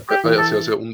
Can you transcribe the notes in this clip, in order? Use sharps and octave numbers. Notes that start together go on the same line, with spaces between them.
G4
E3
A4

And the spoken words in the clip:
Cry 3 sehr, sehr,